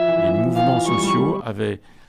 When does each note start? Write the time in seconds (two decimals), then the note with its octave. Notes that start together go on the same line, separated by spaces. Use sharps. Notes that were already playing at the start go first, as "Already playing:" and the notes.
Already playing: F3 E5
0.08 E3
0.24 F3
0.40 F3
0.56 E3 F5
0.72 F3
0.87 G3 C#6
1.03 G3
1.18 G3